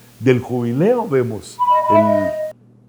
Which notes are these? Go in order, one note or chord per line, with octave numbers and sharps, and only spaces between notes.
B5
D#5
B5
E5
D#5